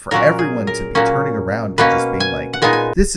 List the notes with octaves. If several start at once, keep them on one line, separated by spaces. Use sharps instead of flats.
A#2 F#3 C#4 A#4
G#4
A#4
A#2 F#3 A#3 C#4
B2 A#3 C#4 B4
G#5
F#5
A#2 G#3 B3 D#4 G#5
G#5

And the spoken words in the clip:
for everyone to be turning around and just being like this